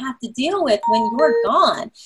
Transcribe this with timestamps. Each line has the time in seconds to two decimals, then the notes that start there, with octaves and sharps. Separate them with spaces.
0.83 A#5
1.19 A#4